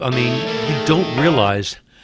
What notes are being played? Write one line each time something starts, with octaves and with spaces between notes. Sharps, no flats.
A3 D#4 E4 C#5
G3 A#3 E4
D#3 G#4
A#4 C5 D#5 F5